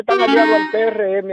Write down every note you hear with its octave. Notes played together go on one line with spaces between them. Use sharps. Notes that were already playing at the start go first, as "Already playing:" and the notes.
G4
F#4
C#4
D#4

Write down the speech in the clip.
están aliados al PRM